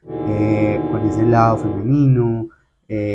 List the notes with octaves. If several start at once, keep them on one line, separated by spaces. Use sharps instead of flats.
D#2 B2 D3 E3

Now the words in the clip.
eh, con ese lado femenino,